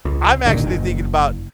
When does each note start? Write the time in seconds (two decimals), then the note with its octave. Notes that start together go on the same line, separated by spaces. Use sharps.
0.05 C#2
0.45 G1 G2 A#2 D#3
0.67 F#1